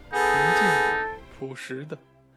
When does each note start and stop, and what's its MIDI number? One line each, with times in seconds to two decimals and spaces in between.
0.13 0.99 59
0.13 1.02 63
0.13 0.92 68
0.13 1.14 69